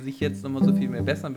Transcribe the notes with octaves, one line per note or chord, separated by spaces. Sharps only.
G2
E3 G3
G2